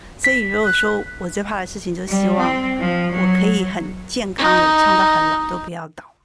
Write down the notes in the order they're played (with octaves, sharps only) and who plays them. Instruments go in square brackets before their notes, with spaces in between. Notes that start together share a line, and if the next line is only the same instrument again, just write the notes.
[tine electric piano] B6
[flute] F#6
[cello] G3
C4
F3
F#3
[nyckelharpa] D#4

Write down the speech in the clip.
所以如果说我最怕的事情，就希望。我可以很健康的唱到很老都不要倒，